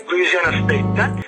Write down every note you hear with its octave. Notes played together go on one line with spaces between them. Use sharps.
G#1 F#3